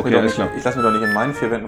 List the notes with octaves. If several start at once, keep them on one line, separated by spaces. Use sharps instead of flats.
C5
G#4
C#5
E6
A6
D5
A#4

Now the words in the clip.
Okay, mir, doch nicht- ich lass mir doch nicht in meinen vier Wänden